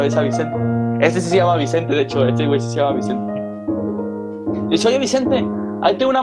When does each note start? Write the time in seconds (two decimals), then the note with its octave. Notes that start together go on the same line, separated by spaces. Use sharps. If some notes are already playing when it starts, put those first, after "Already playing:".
Already playing: A#2 A#3
0.12 D#5
0.33 F5
0.52 A#2 A#3 F5
1.31 A#2 A#3 F5
2.10 A#2 A#3
2.89 G#2 G#3 F5
3.28 D#5
3.68 G#2 G#3 C#5
3.78 A#4
3.88 G#4
3.98 A#4
4.46 G#2 G#3 F4
4.73 G#4
5.25 G#2 G#3 F4
5.52 F4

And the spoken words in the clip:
vez a Vicente. Este sí se llama Vicente, de hecho, este güey sí se llama Vicente. Dice, oye Vicente, ahí tengo una